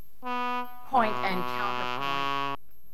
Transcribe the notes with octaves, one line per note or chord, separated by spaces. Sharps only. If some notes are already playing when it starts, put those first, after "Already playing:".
B3
B2
B2
C#3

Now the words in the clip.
Point and counterpoint,